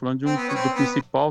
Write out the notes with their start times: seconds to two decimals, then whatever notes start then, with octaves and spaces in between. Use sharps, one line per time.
0.25 C4
0.36 B3
0.48 C#4
0.55 C4
0.74 B3